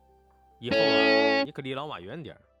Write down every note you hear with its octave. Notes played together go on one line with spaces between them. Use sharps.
A2 C#4